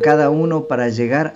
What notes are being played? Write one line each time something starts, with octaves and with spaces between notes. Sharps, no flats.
A#4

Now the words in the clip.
cada uno para llegar